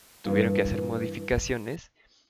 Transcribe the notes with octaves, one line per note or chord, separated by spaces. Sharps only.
G2 E3 A#3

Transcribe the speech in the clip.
tuvieron que hacer modificaciones